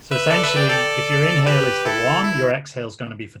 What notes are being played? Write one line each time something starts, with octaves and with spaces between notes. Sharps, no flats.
B4 E5
A4 D5
B4 E5
D5 G5
A4 D5
G4 B4
E4 A4
E4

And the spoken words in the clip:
So essentially, if your inhale is for one, your exhale is going to be for